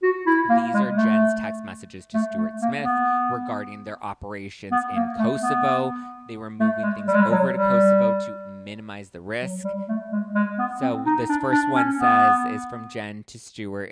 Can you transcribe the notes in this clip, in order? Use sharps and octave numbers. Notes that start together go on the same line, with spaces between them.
F#4
E4
A#3
G#3
A3
A3
A3
A#3
B3
B3
A#3
A3
B3
A3
G#3
G3
G#3
G3
F#3
G3
F#3
G3
A3
G#3
G#3
B3
C4
D#4
D4
D4
C#4
B3